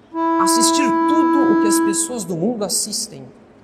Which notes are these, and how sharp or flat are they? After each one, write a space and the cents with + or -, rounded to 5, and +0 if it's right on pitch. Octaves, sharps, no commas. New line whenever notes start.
E4 +0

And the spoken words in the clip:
assistir tudo o que as pessoas do mundo assistem,